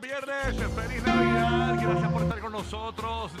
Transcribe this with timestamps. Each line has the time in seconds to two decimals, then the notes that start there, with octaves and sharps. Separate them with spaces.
0.44 A1
1.07 D2 A#3 F4
1.87 E3